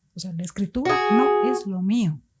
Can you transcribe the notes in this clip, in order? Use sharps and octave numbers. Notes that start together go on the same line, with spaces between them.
F#4 G#4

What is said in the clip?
O sea, la escritura no es lo mío.